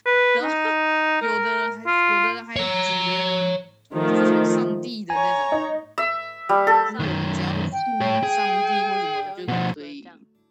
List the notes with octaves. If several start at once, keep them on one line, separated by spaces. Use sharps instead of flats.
B4
D#4
A#4
F4
C#5 A#5
D#3 F3 A3
C#5 G#5 A#5
D#4
E5
G3
A4
F#2 D#3
G5
A3 C#5
G#4
B2 F3 F#5